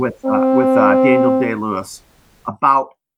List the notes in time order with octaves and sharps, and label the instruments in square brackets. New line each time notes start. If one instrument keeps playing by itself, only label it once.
[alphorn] C4